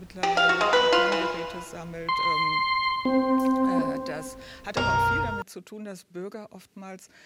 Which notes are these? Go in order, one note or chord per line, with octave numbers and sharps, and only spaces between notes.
G4
F5
F#4
G#3
B4
F4
E3
C6
C4
F#1 B1 A#4